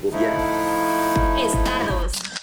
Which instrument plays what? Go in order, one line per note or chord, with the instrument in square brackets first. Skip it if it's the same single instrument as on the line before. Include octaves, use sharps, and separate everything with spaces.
[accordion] F3 A3 D#4 E4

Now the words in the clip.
gobierno. Estados.